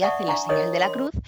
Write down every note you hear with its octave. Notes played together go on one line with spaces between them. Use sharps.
D5 E5 F#5 A5 C#6 D#6
D4 A#5 C#6
A#4 C#5 D#5 D#6
C6